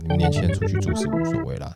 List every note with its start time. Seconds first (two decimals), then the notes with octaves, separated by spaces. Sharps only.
0.10 D3 G5
0.23 F#5
0.36 G2 E5
0.49 C#5
0.62 G2 A4
0.75 F#4
0.87 A3 F#4
1.00 G4
1.13 E3 E4